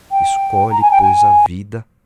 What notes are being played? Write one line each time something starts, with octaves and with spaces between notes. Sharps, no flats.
G5
A#5
G#5
G5
G#5